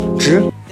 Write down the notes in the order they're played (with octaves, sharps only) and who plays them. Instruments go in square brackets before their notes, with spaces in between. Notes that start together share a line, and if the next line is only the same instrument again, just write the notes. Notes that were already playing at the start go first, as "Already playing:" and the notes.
Already playing: [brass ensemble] F2 C3 F3 G#3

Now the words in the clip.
直，